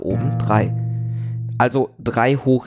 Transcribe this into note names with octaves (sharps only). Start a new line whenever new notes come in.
A#2 E3